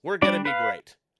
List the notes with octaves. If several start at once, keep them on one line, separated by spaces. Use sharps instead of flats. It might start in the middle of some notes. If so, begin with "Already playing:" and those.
G3 D4 D5
B4 F5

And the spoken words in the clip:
We're going to be great.